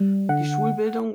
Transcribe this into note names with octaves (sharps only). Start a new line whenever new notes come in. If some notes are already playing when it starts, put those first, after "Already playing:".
Already playing: G3
D3 F#5